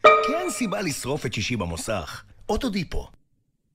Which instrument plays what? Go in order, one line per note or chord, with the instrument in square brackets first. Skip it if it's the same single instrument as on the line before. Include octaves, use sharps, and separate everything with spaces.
[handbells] A4 D#5 D#6 D7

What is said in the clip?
כי אין סיבה לשרוף את שישי במוסך. אוטודיפו